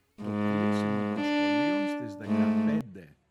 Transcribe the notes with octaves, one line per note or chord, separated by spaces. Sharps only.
G#2
D4
G#2 A3